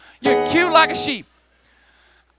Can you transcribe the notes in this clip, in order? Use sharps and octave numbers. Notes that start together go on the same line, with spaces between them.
D#2 B3 G#4 D#5 F#5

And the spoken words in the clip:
You're cute like a sheep.